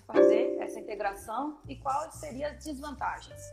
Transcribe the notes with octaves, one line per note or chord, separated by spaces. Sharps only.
D4 E4 F4 G4 C5 D5